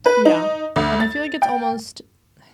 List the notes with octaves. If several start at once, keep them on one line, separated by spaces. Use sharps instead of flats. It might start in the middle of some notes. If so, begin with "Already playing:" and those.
B4
D#4
D2
A6
G5